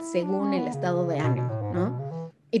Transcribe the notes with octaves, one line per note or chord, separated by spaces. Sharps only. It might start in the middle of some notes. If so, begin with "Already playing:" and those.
Already playing: E4
D4
C#4
B3
C#3
B2
B2
A2
G#2
A2
B2
C#3
E3